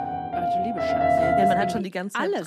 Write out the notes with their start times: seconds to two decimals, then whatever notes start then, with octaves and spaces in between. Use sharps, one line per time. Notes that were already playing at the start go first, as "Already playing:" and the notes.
Already playing: F#5 G5
0.33 F5
0.78 E5
0.90 F5
1.01 E5
1.18 E5
1.23 F5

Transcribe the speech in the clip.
ach du liebe Scheiße, jetzt Ja, ist man hat schon irgendwie die ganze Zeit alles